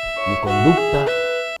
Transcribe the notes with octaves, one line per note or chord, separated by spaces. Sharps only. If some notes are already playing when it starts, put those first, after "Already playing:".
Already playing: E5
C#5
F#4 E5
G#4
B4 E5